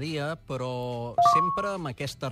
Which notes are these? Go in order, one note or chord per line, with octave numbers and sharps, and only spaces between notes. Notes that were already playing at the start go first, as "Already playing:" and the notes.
F5
D6
C#6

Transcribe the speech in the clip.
dia, però sempre amb aquesta